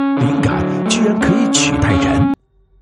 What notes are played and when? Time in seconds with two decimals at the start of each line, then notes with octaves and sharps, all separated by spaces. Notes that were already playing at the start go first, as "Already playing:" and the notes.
Already playing: C#4
0.17 D3
0.51 F#3
0.86 A3
1.21 C#4
1.55 D3
1.90 C#4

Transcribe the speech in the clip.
灵感居然可以取代人，